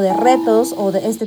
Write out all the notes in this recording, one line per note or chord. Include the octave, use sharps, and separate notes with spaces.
E4 G#5
A5
E4 B5
E4